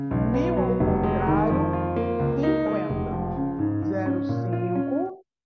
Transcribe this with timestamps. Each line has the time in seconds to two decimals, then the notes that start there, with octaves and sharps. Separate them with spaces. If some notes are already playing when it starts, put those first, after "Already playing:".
Already playing: C#3
0.11 B1
0.34 B3
0.57 F#3
0.80 F1
1.03 G#3
1.27 D#3
1.50 F2
1.73 F4
1.96 A#3
2.19 C#2
2.43 D#4
2.66 G#3
2.90 F1
3.13 F3
3.36 C#3
3.59 G#2
3.82 G#2
4.06 C#4
4.29 A#2
4.53 F4
4.75 C#4